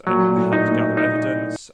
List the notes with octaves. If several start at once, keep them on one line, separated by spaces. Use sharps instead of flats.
A#2 F#3
A#2
A2
D#4
A#2
D#4